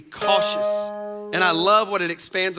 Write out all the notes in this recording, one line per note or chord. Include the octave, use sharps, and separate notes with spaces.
G#3 D#5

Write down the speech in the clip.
cautious. And I love what it expands